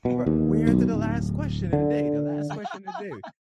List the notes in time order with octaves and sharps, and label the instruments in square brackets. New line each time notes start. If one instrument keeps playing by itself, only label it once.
[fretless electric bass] B2
D#2
B1
D1
D3